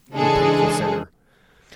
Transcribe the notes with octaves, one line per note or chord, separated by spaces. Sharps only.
C#3 E3 G#3 D4 G#4 A4